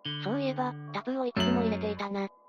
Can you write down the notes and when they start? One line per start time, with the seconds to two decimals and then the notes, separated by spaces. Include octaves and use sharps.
0.05 D3
1.37 F#2 A3 F#7